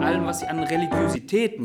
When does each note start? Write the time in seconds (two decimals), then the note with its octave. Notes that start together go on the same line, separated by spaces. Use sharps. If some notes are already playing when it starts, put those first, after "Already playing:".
Already playing: F#2 E3 G3 C#4 E4
0.09 B5
0.25 G5
0.42 F#5
0.58 F#5
0.75 G5
0.91 F#2 E3 G3 D5